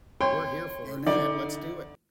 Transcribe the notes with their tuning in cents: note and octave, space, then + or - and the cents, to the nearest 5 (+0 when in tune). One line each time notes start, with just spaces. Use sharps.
C#5 -25 G5 +30 C6 -20
D3 +0 D#4 +40 D5 +10